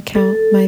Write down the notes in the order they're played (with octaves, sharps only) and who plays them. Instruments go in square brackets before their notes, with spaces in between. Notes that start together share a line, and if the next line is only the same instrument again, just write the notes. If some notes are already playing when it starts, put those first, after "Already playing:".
[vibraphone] A4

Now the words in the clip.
count my